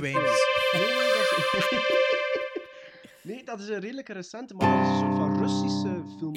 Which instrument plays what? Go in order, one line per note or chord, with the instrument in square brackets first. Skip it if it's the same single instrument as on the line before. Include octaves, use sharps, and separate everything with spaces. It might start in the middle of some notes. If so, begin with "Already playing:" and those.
[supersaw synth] C5 D5
[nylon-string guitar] G2 C3 A5